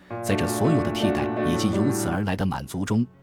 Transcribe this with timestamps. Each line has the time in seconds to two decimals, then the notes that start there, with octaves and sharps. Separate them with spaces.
0.10 A#2
0.28 A3 D4 F#4
0.46 A#2
0.64 A3 D4 F#4
0.82 A#2
1.00 A3 D4 F#4
1.18 A#2
1.37 A3 D4 F#4
1.54 A2
1.72 G3 D4 F#4
1.90 A2